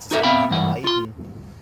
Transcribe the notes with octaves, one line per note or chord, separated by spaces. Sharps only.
D#4 F#4 A4 A#4 D#5 E5
B3 C4 E5 F5 G5 B5
G2 E3 F#5
F4 C6